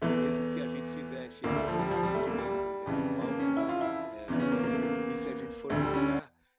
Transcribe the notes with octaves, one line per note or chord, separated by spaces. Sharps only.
E2 E3 A3
D2 D3 A#3
A3
F3
G3
F3
G3
A3
A#3
G3
F2 C#3 E3
A#3
C#4
E4
F4
E4
E2 C#3 E3
C#4
A#3
A#3
A3
A#3
D2 D3 A3
G3
C#4